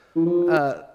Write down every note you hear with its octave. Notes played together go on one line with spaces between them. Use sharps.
E3
F3